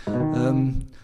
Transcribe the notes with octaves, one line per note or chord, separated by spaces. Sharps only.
G#2
B2
D#3